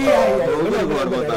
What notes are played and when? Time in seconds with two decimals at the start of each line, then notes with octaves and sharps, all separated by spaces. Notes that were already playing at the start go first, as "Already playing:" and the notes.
0.07 D5
0.12 C#5
0.17 C5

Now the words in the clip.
iya iya Bogor benar, keluar benar, kota.